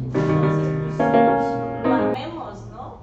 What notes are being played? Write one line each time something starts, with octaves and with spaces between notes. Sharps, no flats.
D#3 G3
D#3 G3
D#3 G3
A#3 C#4
A#3 C#4
A#3 C#4
C4 D#4
G#3 C4